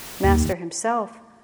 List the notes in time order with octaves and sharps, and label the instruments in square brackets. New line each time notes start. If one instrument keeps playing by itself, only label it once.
[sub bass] D#2